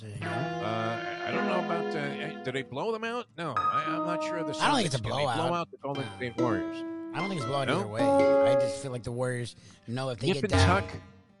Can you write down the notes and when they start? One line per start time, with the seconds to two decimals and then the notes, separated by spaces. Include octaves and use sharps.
0.22 E3 F4
1.33 G#3 B3
3.56 D#6
3.88 D#4
5.95 G5
6.38 E4
7.19 C6
7.41 E5
7.99 C#4
8.19 G#4
10.53 F#2